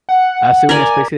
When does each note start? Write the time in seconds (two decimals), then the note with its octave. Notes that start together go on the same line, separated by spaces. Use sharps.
0.09 F#5
0.69 A#4 D5 G#5